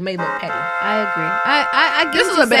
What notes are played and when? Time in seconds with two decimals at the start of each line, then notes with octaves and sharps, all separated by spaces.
0.18 G#3 C#4 D#4 C5
0.49 A4 C5 F5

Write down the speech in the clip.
may look petty. I agree. I I, I get This is a bit